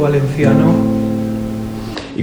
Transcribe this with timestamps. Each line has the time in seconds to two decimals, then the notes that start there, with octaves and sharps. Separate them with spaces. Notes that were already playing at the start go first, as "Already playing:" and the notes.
Already playing: D3 F#3 C4
0.42 A2 A3 C4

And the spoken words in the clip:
valenciano. Y